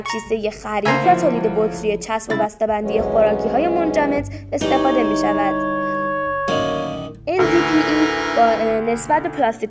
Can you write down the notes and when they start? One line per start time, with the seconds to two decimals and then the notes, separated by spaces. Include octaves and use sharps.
0.06 A#5 C#6
0.85 D2 C#3 A#3 C5 E5 G#5 A#5
1.04 F3 E4
2.30 C2 C#3 E4 A6
2.83 C3 E3 F#3 G#3 C#4
4.61 E3 G3 D#4 C#5
6.48 F#2 D3 D#3 A#3
7.39 D2 E3 A#4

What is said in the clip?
کیسه خرید و تولید بطری چسب و بسته‌بندی خوراکی های منجمد استفاده می شود. LDPE با نسبت به پلاستیک